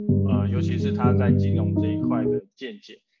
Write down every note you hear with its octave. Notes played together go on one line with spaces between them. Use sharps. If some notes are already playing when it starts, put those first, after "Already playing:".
Already playing: G#3
G2
G2
E3
G#3
G2
G2
E3
D#4
B2
G#4